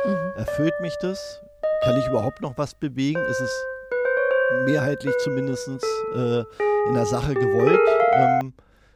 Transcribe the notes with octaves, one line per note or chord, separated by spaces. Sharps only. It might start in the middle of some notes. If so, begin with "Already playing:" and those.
Already playing: C#5
D5
D#5
D#5
C5
B4
C5
C#5
C5
B4
A4
G#4
G4
G#4
A4
A#4
E5
F5
F#5